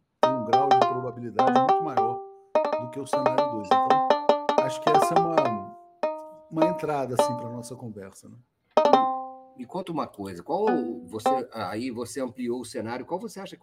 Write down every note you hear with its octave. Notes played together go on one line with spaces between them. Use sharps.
D#4
G4
G4
F4
C4
B3
C4
G4
G4
D#4
D4
D#4
D4
D#4
D4
C4
C4
D4
D4
D4
D#4
F4
G4
F4
G4
D#4
F4
D#4
D#4
D4
D#4
D4
C4
B3
C4